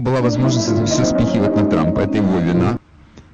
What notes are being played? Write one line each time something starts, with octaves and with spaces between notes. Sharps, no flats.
A#3 D4
F#3
E4
D4
D3 F4
A#3
D#4
F#3 C4
C#4 E4
C4
D#4 G4
G#3 D#4
E4
C4
C#4
G#3
E4
B2 F4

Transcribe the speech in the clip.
была возможность это все спихивать на Трампа. Это его вина.